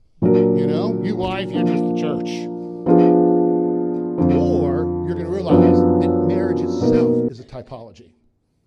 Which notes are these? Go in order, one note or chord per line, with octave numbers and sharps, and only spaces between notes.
A#2 F#3 D4 F#4 A#4
F3 A#3 D4
F3 B3 D4 F4 G#4
F2 D3 F3
F#2 F3 B3 D4
B2 A#3 D#4 A#4